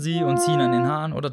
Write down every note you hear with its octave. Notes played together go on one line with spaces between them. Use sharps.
F4